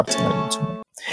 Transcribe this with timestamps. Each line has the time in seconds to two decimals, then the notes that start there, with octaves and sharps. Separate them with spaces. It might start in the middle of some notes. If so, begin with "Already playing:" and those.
0.07 A3 C#4 A5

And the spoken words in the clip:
արձանագրությունը